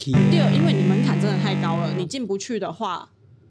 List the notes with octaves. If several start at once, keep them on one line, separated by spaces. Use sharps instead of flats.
D3 G3